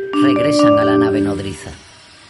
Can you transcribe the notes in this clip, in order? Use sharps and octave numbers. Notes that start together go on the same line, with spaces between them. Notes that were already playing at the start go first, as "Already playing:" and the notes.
Already playing: G4
D4
D5
D4
G4